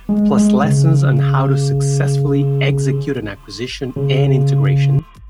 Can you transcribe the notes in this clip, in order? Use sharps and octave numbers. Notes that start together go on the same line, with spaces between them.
G#3
G#3
C#3
C#3